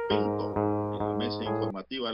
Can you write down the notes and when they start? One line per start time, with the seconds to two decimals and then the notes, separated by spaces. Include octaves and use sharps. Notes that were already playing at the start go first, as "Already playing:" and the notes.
Already playing: A#4
0.11 G#2
0.56 G#2
1.00 G#2
1.46 A2 G#4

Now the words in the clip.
Pinto. En la mesa informativa